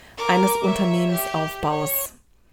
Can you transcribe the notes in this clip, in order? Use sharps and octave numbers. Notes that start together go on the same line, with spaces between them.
A#4 D6
C#5 E5
G4
C#5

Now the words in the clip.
eines Unternehmensaufbaus